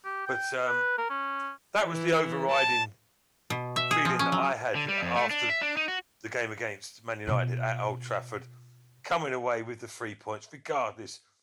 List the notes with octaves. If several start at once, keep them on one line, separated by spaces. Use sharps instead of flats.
G4
G5
B4
A#4
C#4
E3
A5
B2
E5
G#4
F3
C#4
F#3
D3
G3
F2
A3
D4
E5
D4
D#4
F#4
B2 F4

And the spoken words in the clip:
But um, that was the overriding feeling that I had after the game against Man United at Old Trafford, coming away with the three points, regardless